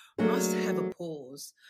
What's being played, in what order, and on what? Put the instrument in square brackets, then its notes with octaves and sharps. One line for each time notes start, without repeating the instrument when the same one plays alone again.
[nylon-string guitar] F#3 A3 A#3 D4 G#4